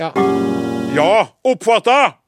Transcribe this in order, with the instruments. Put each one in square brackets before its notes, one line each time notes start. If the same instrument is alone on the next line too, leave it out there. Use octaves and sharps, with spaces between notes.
[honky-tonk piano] F#1 C2 [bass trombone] A#2 [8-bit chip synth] C#4 [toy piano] G4 F#5 D6